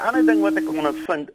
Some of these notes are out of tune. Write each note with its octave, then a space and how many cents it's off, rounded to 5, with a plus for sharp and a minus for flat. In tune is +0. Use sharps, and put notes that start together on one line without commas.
D#4 +20